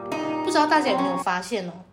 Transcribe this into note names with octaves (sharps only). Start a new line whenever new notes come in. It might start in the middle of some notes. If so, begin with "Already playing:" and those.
Already playing: A#2 G3
D#4
B3
C4
C#4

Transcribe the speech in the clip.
不知道大家有没有发现哦？